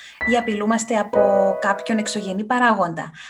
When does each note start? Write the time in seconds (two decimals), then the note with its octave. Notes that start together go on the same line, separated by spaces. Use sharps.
0.21 B6
1.13 B4 C#5 D#5 E5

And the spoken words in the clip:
ή απειλούμαστε από κάποιον εξωγενή παράγοντα.